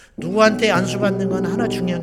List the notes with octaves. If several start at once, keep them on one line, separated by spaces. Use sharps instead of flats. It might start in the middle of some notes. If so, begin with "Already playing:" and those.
B1
B1
B2
G3
B1
B1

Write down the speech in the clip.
누구한테 안수받는 건 하나 중요한